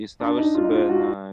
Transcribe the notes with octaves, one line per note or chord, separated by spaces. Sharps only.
D4
D#4
F4
D#4
F4
F#4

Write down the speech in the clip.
і ставиш себе на